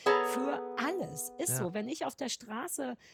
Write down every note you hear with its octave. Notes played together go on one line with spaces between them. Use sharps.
B3 G#4 A4 C#5 A5 A#5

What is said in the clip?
für alles. Ist ja. so. Wenn ich auf der Straße